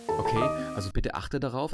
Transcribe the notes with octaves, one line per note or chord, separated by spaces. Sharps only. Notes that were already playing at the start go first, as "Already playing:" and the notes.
Already playing: A#3
D#2 A4 A5
A4 A5
D#3 D6
D#5 D#6
C4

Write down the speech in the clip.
Okay, also bitte achte darauf.